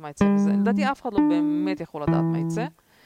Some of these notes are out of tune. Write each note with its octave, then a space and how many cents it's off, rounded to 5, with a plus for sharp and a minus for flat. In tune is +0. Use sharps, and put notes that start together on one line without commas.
G3 +40
D4 +25
E3 +0